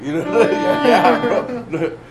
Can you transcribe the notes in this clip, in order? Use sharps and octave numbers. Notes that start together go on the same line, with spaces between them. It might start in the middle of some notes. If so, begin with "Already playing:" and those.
D4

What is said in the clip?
You know? yeah, bro.